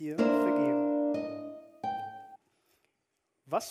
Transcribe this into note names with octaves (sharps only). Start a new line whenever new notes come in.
A#3 D4 E4 A#4 C5 D5
D#5
G5